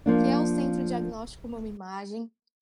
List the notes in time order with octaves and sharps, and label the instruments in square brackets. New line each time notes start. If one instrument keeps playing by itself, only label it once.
[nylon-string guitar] F3 A#3 D4